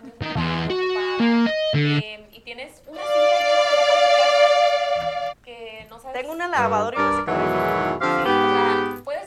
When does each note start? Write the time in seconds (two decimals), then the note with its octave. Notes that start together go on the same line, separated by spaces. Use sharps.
0.22 D#3
0.37 E2
0.70 F#4
1.20 A#3
1.47 D#5
1.75 D3
2.98 D5 F5
6.57 G2
6.96 G2 A#4 D5
7.27 E2 G#2 B2 D#3 E3 F#3
8.01 D3 F3 C4 G4 F5
8.26 G#2 B3 G4